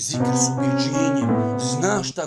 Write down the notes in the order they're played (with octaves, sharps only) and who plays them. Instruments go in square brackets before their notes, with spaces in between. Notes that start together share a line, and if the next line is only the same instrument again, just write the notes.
[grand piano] B2
[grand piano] C3 [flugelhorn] B3
[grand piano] C3 [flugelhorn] C#4
[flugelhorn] C#4
[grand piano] A#2
[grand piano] A2 [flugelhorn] B3
[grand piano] C3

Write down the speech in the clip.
zikr s ubjeđenjem, zna šta